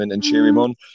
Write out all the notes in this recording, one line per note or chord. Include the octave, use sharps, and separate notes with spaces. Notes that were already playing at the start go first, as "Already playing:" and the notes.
D4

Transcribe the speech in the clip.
and, and cheer him on.